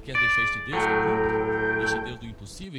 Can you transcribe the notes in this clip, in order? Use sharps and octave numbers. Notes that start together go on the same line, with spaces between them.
D5
A2 F#3 A4 G5